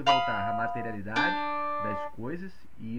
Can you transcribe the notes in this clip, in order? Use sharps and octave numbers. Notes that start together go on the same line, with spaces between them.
F5 B5 D6 D#6
D4 G6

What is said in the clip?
voltar à materialidade das coisas, e